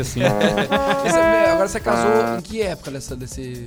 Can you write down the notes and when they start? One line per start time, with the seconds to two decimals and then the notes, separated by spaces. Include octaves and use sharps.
0.23 G#2
0.69 C#4
1.10 E4
1.86 A#2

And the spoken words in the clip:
assim. Você- agora você casou em que época dessa, desse...